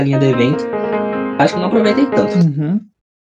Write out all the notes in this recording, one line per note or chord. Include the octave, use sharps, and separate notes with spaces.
D#4
C4
A#3
G#3
A#3
G#3
C4
G#3
A#3
C4
A#3
G#3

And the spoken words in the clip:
linha do evento. Acho que eu não aproveitei tanto. Uhum.